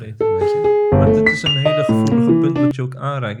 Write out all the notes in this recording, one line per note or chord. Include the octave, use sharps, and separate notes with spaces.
A4
G#4
G#4
G1
A3
B6
F7
D#5
A2
A#3
E3
D4